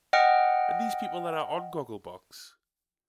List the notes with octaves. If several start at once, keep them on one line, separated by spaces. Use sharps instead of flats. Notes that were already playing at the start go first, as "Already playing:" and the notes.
D#5 F#5 G5 F6